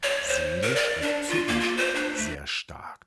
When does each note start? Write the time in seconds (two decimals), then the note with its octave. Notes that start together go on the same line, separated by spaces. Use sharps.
0.03 C#5
0.29 C5
0.63 A#4
0.76 D5
1.02 D4
1.28 F4
1.48 A#3
1.60 F4
1.77 C5
1.95 D4
2.17 A3